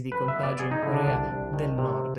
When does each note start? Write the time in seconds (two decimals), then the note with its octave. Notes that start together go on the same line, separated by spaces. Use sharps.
0.12 F#2 B4
0.28 E5
0.36 B3
0.43 D5
0.59 F#3 G#4
0.71 D#4
0.83 D3 E4
0.94 D4
1.07 C2 D4
1.31 C2
1.53 D#3
1.78 C3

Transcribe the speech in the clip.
di contagio in Corea del Nord.